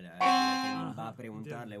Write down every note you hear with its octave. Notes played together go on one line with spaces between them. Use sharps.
C4 F#5 G#5 C#6